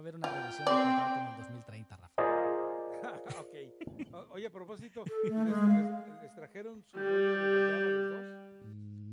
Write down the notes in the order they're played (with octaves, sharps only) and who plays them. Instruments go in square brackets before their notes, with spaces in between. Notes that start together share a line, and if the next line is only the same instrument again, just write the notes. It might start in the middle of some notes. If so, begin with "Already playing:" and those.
[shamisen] F4 [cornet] G5
[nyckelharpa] C4 [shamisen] D5
[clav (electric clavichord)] F4 G#4 A#4 C5 D5 D#5
[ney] A4
A3
G#3
F5
[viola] G3 [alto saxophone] G4